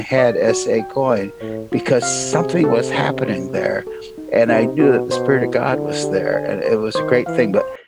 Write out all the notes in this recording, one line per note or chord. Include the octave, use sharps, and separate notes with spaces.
D5
F#4
G5
A#4
A2 C#5
F4
C3 F5
G#4
A4
C#4
C5
F#4
A4
D#4
C3 D#4
B2 F#4
B2 C5
E4
D3 E4
G4
G#5
C5
D#3 C5
E3 F5
C5